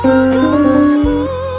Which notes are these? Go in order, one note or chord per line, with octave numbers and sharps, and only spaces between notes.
C4
D#4
D4
C4
D4